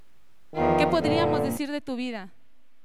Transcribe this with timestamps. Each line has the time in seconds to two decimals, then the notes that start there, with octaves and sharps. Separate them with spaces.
0.55 E2 D#3 F3 F4
1.01 G2 A#2 D3 A#3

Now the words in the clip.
¿Qué podríamos decir de tu vida?